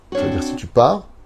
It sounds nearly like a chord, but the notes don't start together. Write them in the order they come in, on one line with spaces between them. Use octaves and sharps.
F#4 C#5 D4 C4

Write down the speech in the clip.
C'est-à-dire, si tu pars